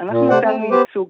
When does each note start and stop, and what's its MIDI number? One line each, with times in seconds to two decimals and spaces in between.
0.10 0.29 46
0.30 0.39 48
0.30 0.39 57
0.30 0.39 72
0.30 0.39 74
0.30 0.39 78
0.44 0.56 57
0.44 0.56 60
0.56 0.69 57
0.71 0.82 59
0.71 0.82 67
0.71 0.82 71
0.71 0.82 72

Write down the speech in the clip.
אנחנו נתנו ייצוג